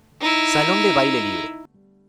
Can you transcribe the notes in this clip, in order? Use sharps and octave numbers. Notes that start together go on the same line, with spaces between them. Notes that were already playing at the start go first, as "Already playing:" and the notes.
D#4 E4